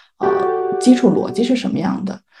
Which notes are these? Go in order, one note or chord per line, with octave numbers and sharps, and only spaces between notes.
F#4 G4 A4 D5